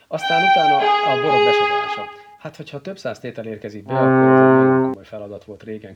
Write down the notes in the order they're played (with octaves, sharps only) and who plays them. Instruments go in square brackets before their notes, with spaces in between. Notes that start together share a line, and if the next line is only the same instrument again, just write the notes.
[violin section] G5
G#4
G#4
[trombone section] C3